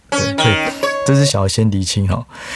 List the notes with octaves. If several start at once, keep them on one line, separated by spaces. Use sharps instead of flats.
C#4
D#3
C#5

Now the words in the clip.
对，所以这是想要先厘清哈，